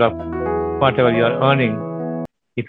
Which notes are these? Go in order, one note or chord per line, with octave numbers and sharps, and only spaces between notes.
E2 E4
E4
E2
F#4
B4
F#3 G#4
E4
G#3
E3 E5
C#5
C#3 B4
B3
E3
E3
B3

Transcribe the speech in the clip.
of whatever you are earning. If